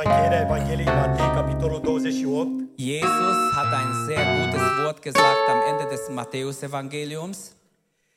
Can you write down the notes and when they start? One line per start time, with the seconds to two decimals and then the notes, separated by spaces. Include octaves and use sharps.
0.05 F#2 C#3 G#3
0.50 C#2
0.87 C3 F#4 A4
1.19 D#4 G4
1.84 C4 D4
3.02 D#3 A#3 F#4 E6
3.63 A#2
4.17 F#2 B2 A#3 F#5
4.56 G4 E6
5.15 A4 C#5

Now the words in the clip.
încheierea Evangheliei Matei, capitolul 28, Jesus hat ein sehr gutes Wort gesagt am Ende des Matthäusevangeliums.